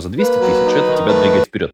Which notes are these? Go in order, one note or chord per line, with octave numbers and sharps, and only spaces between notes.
A#3 B4
F#3
D#4
D#3
A3 B4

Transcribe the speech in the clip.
за 200 тысяч, это тебя двигает вперед.